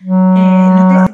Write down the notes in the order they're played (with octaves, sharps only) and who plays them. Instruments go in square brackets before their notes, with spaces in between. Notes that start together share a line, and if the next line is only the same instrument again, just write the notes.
[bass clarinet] F#3